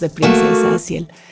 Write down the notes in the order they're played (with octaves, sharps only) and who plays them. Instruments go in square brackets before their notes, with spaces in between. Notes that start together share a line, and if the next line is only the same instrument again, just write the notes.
[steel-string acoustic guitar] A3 A#3 F#4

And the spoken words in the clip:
de princesas y el,